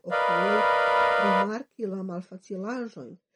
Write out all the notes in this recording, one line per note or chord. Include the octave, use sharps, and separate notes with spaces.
A#4 B4 D5 D#5 F5 B5